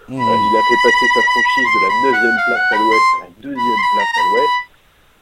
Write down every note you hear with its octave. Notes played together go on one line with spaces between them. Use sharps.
B5
C6
B5
F#5
F5
F#5
B5
C6
B5
C6
B5
A#5
A#5
B5
B5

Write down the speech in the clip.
Mmh. Euh, il a fait passer sa franchise de la neuvième place à l'Ouest à la deuxième place à l'Ouest.